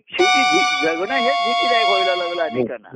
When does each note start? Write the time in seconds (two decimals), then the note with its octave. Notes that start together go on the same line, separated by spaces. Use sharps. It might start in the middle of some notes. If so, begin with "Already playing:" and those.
0.20 F#5 D6
1.09 F5 C#6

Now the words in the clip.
शेवटी जगणं हेच भीतीदायक व्हायला लागलं अनेकांना.